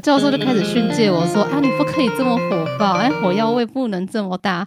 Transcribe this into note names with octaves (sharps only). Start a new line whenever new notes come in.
D#2 G#3
D3
G#3
D#2 G3
F3 G#3
F2 A#3
D3 D4
F2 D#4
F3 F4
D#2 A#4
D#3
D#3 C5
D#2
F2 C5
D3 A#4
F2 C5
F3 C5
F2 D5
C3 D5
F2 D5
D#3 D5
F2 A#4
D3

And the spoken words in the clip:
教授就开始训诫我说，啊，你不可以这么火爆，哎，火药味不能这么大。